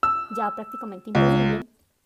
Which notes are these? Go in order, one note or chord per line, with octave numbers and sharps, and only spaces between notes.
E6
C#2